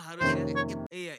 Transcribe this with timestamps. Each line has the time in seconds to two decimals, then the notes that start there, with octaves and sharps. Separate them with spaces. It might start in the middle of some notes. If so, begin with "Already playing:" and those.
0.20 F2 C3 D#3 A#3 C#4 C5
0.56 C#5